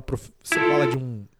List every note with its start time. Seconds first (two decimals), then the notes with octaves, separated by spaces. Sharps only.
0.52 E4 F4 A4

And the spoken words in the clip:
Prof... Você fala de uma